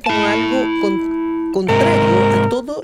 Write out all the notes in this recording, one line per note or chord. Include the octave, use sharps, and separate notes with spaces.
E4 A5
G#2 C3 A#4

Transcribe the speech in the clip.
como algo contrario a todo